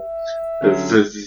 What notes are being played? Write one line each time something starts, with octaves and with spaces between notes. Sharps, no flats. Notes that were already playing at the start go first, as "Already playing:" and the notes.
Already playing: E5
D3 F#3 C#4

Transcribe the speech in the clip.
w,